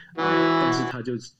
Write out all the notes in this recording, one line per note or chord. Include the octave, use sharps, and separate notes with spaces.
E3 F#4